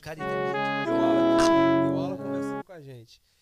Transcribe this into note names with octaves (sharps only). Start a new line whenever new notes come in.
C#3 F#3 G#3 C#4 F#4
G#3 G#4
B2 G#3 C#4 E4
F#2 C#3 F#3 C#4
C#3 G#3 C#4